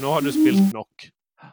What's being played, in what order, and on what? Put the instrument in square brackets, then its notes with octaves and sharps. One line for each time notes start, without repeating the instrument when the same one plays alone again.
[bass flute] C#4
C#4
D#4
G3